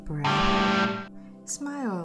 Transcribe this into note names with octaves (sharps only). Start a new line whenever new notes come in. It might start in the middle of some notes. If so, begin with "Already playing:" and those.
A2 G3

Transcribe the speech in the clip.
breath. Smile